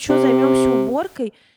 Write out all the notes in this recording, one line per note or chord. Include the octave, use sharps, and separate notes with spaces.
C3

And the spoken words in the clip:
что, займемся уборкой,